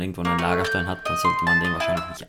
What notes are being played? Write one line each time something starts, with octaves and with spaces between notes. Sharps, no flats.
A#3
A3
G6
D#5
C6
A5
D#5
E4
E6